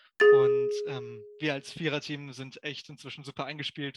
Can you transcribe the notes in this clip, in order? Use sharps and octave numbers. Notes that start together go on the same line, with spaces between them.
G#4 A6